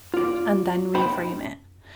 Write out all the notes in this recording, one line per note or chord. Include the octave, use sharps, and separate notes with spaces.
F4 D5
D#4 C5 G5 B5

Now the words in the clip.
and then reframe it.